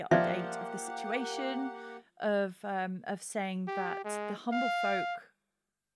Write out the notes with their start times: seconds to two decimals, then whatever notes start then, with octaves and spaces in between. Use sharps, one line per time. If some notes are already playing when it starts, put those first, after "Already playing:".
0.11 F3 A#3 G4 D5 E5 F#5
3.67 G4
4.04 G#3
4.52 F5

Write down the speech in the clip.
update of the situation, of um, of saying that the humble folk